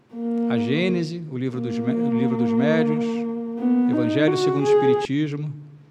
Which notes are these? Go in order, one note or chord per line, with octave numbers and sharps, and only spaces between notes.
A#3
A#3
B3
D#4
F#4
G#4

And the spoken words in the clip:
a Gênese, o livro dos, o livro dos Médiuns, Evangelho segundo o Espiritismo